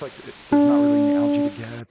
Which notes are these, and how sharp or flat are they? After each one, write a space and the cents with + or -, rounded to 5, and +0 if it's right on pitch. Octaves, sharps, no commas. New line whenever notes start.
D4 -30